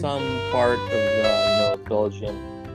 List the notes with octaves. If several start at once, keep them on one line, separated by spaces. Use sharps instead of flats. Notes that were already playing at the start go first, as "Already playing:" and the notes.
A#4
B4
C#5
E5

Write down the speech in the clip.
some part of the you know Belgian